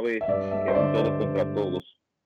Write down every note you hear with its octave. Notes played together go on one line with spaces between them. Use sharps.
E5
G2 D5
A3 E5
C5
D3 D5
G2 C5
G2
A3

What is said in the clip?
vez que un todos contra todos